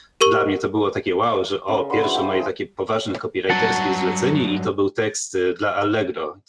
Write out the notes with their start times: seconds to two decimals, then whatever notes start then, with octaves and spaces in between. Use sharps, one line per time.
0.21 G4 A#4 C#6 G7
1.68 C#3
1.90 D3 B4 C6 D6
2.03 E4 F#4 C5
2.14 D4 E5 F5 G5
2.35 F3 G#4
3.50 G2 F#3 F#5 A5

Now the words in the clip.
dla mnie to było takie wow, że o, pierwsze moje takie poważne copywriterskie zlecenie i to był tekst y, dla Allegro.